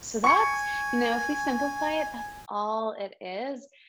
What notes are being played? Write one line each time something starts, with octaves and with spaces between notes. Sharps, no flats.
G#5 C#6 C#7